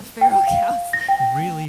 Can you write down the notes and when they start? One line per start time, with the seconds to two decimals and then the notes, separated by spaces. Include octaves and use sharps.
0.21 G5
0.47 F5
0.93 A#6
1.09 G5